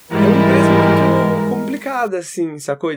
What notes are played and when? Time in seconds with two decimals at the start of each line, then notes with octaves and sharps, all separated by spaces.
0.11 G#2 E3 G3 G#3 E4 A#4